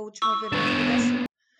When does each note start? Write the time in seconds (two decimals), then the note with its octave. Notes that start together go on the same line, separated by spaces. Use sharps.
0.22 C#6 E6
0.52 B3 D4
0.67 D#7 E7